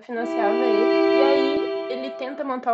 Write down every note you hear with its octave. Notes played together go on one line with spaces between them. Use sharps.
E4 G4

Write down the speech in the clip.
financiava ele. E aí ele tenta montar